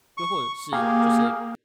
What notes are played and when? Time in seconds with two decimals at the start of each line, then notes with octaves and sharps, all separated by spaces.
0.18 C#6
0.73 A#3 G4 G#4 F5